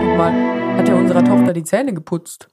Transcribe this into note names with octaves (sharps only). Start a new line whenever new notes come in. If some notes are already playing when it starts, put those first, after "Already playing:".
Already playing: E2 G3 E4 A4
B2 G3 E4
B2 G3 D4